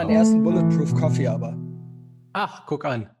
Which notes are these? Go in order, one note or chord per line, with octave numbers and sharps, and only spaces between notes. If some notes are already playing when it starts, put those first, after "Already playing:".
A3
E3
B2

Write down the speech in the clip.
meinen ersten Bulletproof Coffee aber. Ach, guck an.